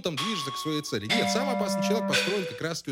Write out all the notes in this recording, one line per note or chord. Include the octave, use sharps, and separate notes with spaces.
C#6
G3 F5
B4